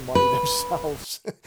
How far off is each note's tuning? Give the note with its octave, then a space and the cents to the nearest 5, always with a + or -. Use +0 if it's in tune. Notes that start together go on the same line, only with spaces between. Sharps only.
B4 -10